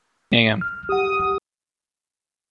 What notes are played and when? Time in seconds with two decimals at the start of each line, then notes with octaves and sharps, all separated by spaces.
0.61 F6
0.89 G4 F#5 D#6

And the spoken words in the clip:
Igen.